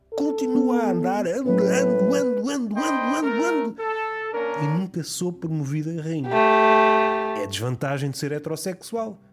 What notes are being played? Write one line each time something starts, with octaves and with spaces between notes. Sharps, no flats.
A4
B3
A2 F#3 C#4 B4
D4 C5 D#5 G5 B5 C6
A3 A#4
A4
A#3 C#4 D4 A#4
A3 G4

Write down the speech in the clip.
Continua a andar, ando, ando, ando, ando, ando, ando, ando. E nunca sou promovida a rainha. É desvantagem de ser heterossexual.